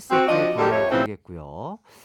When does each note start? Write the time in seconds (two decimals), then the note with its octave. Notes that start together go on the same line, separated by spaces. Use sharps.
0.11 C4 F#4
0.28 F3 D4 D#5
0.58 D3 F#3 G3 G4 A4 A#4
0.70 F2 A3 C#5
0.90 C#3 E3 F3 C4